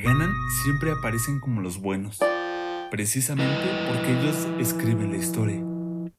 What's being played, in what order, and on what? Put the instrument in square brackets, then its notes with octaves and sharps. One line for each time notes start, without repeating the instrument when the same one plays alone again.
[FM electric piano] G1 B2 C#6 D#6 A#6
[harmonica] F3 G5 [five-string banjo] D5
[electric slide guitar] F3 E4 B4 D#5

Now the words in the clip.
ganan siempre aparecen como los buenos, precisamente porque ellos escriben la historia.